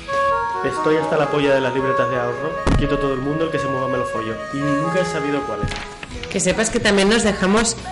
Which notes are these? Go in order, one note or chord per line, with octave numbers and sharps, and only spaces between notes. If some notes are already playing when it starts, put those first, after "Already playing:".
C#5
A#4
F#4
D#4
C#4
G#4
G#4
A#4
C#5
G#4
C#5
D#5
C#5
D#5
C#5
C#5
C#5
C#5
D#5
D#5
C#5
G#4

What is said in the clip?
Estoy hasta la polla de las libretas de ahorro, quito todo el mundo, el que se mueva me lo follo. Y nunca he sabido cuál es. Que sepas que también nos dejamos